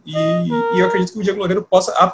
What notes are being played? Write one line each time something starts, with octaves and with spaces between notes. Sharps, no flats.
D#5
A#4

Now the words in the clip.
E, e, eu acredito que o Diego Loureiro possa,